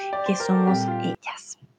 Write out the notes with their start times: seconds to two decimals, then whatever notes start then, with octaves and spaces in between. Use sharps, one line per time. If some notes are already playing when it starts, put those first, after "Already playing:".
Already playing: G4
0.13 D5
0.26 C5
0.40 A#4
0.54 A4
0.67 A#2 G3 C4 G4
0.88 F4